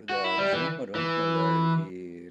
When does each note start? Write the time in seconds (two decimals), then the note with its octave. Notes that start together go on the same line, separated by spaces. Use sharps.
0.09 F#4
0.24 E4
0.38 G3
0.52 E3
0.95 E3